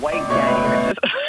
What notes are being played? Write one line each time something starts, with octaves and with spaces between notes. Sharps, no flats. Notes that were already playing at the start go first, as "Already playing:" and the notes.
C#2 D5 D6
B2 A3 C#5 C#6
C#2 B4 B5
B2 A3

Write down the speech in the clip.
wait game. It's just